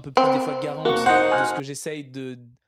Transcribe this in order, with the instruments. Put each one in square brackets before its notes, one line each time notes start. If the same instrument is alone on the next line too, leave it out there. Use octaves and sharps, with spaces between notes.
[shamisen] C4
[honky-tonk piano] F1 F#4 [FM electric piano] A#3 C#6
[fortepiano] D#4 F#5 [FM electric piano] C5
[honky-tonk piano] G#5 F6 F#6